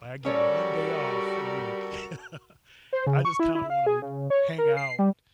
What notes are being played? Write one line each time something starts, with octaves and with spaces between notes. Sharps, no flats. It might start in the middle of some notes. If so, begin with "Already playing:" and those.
G3 C#4 F#4 A4 A#4 C#5 D5
C5
C#3
C#6
E4
E4
F5
G#4
C#3
C#5
A#4
C7
G3